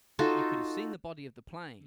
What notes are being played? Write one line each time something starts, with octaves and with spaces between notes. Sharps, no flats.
D#4 F4 F#4 A4